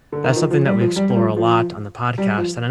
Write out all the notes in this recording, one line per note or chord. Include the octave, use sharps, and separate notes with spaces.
D3
D#3
F3
F3
G3
F3
G3
G3
F3
F3
G3
F3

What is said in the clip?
that's something that we explore a lot on the podcast. And I